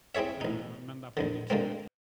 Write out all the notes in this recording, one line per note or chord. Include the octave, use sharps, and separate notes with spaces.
C4 E4 G#4 C#5 E5
A1 D#4
A#1 D#2 D3
D3 G#3 A#3 C4